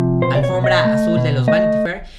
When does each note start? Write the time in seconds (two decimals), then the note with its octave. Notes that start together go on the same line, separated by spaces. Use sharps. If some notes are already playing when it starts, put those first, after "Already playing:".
Already playing: C3 F3
0.22 B2 C5
0.35 D5
0.43 C#5
0.54 B2
0.64 D#5
0.85 A3
1.16 B2
1.48 A3 D#5